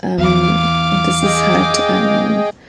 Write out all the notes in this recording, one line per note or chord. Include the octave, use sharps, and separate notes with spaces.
E2 F5 D6
G#4 D#5 G5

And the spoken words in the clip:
Ähm, und das ist halt ähm,